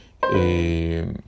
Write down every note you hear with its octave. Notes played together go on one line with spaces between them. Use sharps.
C5
D3 B4